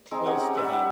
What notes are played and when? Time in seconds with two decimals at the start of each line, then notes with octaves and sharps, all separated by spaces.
0.11 G#3 C4 D#4
0.25 C#4 D#4 G4 F#5
0.55 G3 E5 F#5
0.70 B4 E5